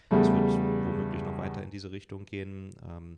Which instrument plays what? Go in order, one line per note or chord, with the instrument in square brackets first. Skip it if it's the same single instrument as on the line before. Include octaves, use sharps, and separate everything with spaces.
[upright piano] E2 C#3 G3 A3